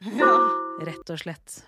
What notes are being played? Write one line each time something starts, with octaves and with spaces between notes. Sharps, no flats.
E4 F#4 C5 D6